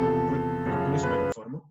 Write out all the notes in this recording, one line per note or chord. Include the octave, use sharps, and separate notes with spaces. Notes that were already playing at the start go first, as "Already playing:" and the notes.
Already playing: E2 C3 F3 A4
F#2 C#3 F3
B4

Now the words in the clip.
pues, pues, con eso me conformo.